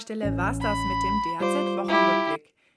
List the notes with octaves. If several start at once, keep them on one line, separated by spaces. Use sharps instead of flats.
A1 C#4
B5
G3 F4 C5 D6
E4 G4